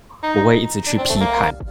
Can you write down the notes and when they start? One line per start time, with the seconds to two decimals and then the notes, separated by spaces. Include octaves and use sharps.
0.23 D#4
0.87 D4
0.98 C4
1.09 A3
1.20 A#3